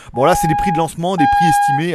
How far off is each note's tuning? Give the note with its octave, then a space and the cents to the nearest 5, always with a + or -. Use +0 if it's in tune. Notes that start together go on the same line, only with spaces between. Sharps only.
G#5 -20
G#5 -35